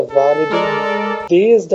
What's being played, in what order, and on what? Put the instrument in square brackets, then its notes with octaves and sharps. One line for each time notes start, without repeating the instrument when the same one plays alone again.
[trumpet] A4
[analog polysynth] G#3 A#4 D5